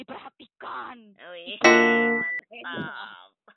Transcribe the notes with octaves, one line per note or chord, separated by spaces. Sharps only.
D3 A#3 F4 F#4 D#5 E5 G5 B6